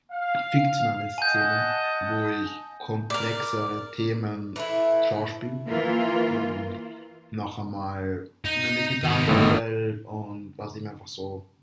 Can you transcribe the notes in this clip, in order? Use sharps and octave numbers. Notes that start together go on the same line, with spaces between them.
F5
D#5 F#5 G#5 A5 G6
A#4 D5
E3 A3 E4
E3 A#3 F4
D#4
G#2 D#3
G1 A2 A4